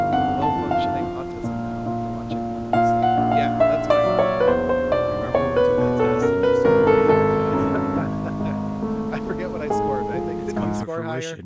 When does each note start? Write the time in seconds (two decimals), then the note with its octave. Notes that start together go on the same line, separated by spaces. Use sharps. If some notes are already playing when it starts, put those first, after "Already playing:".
Already playing: G1 F3 F5
0.13 F2 F#5
0.42 A5
0.56 F3
0.71 F5
0.99 F3
1.44 A#2
1.86 A#2
2.30 A#2
2.73 A#2 F5
3.03 F#5
3.17 A#1
3.32 F5
3.60 A#1 E5
3.90 D5
4.05 F#3
4.19 C#5
4.40 B4
4.47 E2 C5
4.69 C5
4.91 B2 D5
5.34 E2 C#5
5.56 B4
5.78 B2
5.99 A4
6.22 F#2 A#4
6.43 B4
6.65 G#1 A#4
6.87 A4
7.09 G#1 A4
7.53 F#2
7.96 G#1
8.40 G#2
8.82 A3
9.26 A3
9.70 G#2 G#4
10.13 F3
10.56 G#2